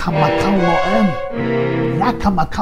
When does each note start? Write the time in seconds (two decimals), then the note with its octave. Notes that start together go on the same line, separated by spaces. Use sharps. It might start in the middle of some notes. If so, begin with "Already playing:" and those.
0.12 E3 G3 A#3
0.58 C5 C#5 F#5
1.35 C3 E3 A#3